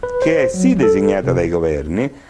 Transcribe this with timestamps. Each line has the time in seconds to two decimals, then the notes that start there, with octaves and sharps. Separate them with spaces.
0.03 B4
0.22 C5
0.54 F#3
0.83 A4
1.23 C3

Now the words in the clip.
che è sì designata dai governi,